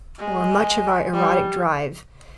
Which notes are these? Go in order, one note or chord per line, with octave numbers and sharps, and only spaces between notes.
G#3
G3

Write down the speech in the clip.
or much of our erotic drive,